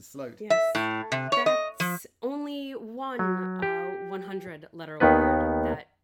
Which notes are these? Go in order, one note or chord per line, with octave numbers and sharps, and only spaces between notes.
E5
A2
C3
C#5
D#5
F3
F#3
G4
D#2 D#3 B3 B4